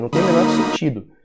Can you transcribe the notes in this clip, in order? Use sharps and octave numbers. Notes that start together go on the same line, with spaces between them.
D3 F#3 A#3 D#4 B5 D#6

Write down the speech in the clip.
Não tem o menor sentido.